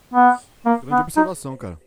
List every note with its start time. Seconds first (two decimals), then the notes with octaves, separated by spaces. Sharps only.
0.14 B3
0.66 A#3
0.91 B3
1.16 D#4